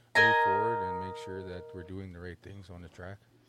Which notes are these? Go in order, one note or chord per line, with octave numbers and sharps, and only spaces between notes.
A#4 D#5 G#5 A#5